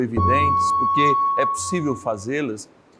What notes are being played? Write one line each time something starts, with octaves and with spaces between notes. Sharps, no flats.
F#2 C#6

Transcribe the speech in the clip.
evidentes porque é possível fazê-las